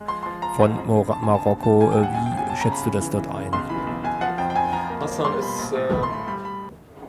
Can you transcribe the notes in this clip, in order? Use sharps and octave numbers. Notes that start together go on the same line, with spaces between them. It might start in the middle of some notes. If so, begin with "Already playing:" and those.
Already playing: G#3
F3 C6
C6
F3
F3 A#5
G#2
F2
D3
D3 A5
G#5
D3
A5
D#2 A5
G3 A5
G3 G#5
G5
D#2 F#5
F#2 G#5
G5
G1
G#5
G1 A5
A#5
C#3
B5
C#3
E3
E3
C#3
B1 C6
E3 B5
B1
B1 G#5
F3 F#5
F2 G5
G5
F2 G#5
F3 A#5
A#3
A#3
G3 C6
B2 B5
A#1
A2
A3 B5
C6
A3 B5
G3 B5
B5